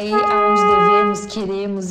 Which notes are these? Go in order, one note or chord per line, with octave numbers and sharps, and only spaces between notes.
G#4